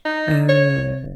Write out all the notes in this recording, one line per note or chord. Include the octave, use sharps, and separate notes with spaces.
D#4
C#5